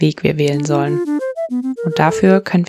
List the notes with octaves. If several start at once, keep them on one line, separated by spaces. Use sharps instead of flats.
D4
E4
F4
D4
C5
E5
B3
C4
A#4
A#4
A4
A4